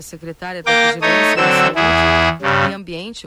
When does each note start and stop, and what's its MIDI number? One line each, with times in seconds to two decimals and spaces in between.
0.66 0.90 58
0.66 0.90 77
0.66 0.90 79
0.66 0.90 86
0.66 0.90 94
1.02 1.33 57
1.02 1.33 63
1.02 1.33 73
1.02 1.33 87
1.36 1.67 50
1.36 1.67 54
1.36 1.67 60
1.36 1.67 88
1.75 2.29 40
1.75 2.29 64
1.75 2.29 68
2.42 2.65 43
2.42 2.65 49